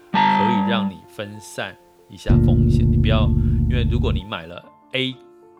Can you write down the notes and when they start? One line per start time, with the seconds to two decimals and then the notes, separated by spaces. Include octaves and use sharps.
0.14 G3 A5 A#5
2.29 F#1 D2 A#2